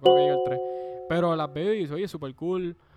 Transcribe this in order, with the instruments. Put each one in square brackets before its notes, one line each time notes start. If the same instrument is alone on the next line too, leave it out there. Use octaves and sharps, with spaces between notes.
[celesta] F#4 C5 F#5 F#7